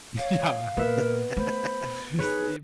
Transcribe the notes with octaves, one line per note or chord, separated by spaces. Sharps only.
C#5 F5
A#2 B3 A#4 E5
A3 C5 B5
D#4 G#4 B4 C#5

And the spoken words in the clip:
ja. ich,